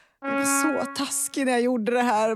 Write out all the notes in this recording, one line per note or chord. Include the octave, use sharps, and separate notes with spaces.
C#4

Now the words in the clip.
jag var så taskig när jag gjorde det här.